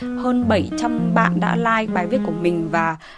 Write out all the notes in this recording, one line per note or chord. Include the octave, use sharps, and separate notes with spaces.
B3
F#2
D#4
F3
G#3
G#3